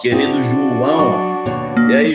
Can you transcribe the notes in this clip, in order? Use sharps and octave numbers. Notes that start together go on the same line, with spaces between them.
C4 D4 E4 F#4 G#4
F#3 C#6
D#2 B2 C#5
A#3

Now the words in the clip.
querido João. E aí,